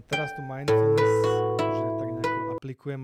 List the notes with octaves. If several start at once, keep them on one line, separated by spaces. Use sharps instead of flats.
G5
A2
B4
F#4
E4
B4